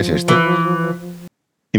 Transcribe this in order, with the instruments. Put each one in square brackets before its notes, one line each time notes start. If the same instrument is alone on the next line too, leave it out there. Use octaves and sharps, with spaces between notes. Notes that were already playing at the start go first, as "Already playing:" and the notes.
Already playing: [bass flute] F3
[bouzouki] E3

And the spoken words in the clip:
es este. Y